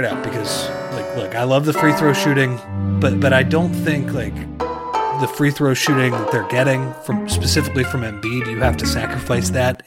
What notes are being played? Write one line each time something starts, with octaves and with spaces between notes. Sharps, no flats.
C3 A3
D3 F#3 B3
F#3
G3 D4 F#4 E5 A5 A#5 C7
G2 F3 D4
A#1
D2 B3
E3 B4
G4 A4
G#3
E4 F4 C5
A#4
D#4
G#3
F2
C5
F5
D6
A4
D#2
C#4
F4
F#2